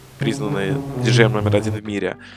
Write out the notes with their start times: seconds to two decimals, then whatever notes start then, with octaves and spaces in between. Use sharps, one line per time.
0.21 C#3
0.46 D3
0.70 C#3
0.89 C#3
0.94 B2
1.41 G#2
1.55 A2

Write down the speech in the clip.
признанный диджеем номер один в мире.